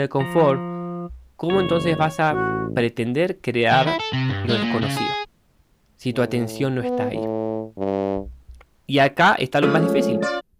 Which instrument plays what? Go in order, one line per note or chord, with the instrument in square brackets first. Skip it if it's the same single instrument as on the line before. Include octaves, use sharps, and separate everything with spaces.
[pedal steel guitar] F3 A#5
[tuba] F#1 [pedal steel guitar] C#5
[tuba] A1 [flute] F#4
[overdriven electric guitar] D#3
E4
A4
C3
G2
G#3
A#2
C#3
G#4
[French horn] A2
B3
A2
G2
[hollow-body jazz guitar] F3 G#3 A3 [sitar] C#4
[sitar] F4 D5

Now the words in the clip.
de confort, ¿cómo entonces vas a pretender crear lo desconocido? Si tu atención no está ahí. Y acá está lo más difícil.